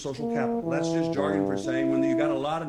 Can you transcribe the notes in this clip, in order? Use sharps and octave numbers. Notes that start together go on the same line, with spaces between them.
A#3
E3
G2
E4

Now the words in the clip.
social capital. That's just jargon for saying when you've got a lot of